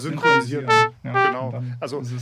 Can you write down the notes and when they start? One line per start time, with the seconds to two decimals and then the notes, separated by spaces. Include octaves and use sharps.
0.24 A#4
0.69 A4
1.15 G4